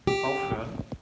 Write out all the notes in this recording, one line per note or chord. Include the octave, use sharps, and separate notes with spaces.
G4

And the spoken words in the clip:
aufhören,